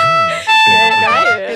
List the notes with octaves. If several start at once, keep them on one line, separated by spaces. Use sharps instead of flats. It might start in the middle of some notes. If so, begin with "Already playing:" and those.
Already playing: E5
A5
A5
D5
E5
F5